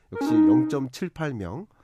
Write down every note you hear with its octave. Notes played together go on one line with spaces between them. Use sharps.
A#4
C#4
D#4